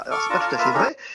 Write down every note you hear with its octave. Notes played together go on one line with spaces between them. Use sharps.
A4 C#6 D6 F6
D4 F4 A5 A#5
F5
A#3 F4 B4 E5 F6
C#4 D#4 G4 A4 A#5